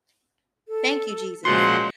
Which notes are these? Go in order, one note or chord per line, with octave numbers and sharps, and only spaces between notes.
A4
A#2 C#3 F3 G#3 F#4 C5 F#5 C6